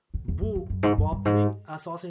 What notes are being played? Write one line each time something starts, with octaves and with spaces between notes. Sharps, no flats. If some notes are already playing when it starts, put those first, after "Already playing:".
E2
E2
F#2
F2
F#2
G#2
F#2
G2
G#2